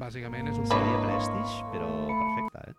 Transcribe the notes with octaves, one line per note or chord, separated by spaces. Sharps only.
G#1 A#3
D4 E4 B4 C#5 D#5 C#6
F5 C6 C#6
A3
B5 C#7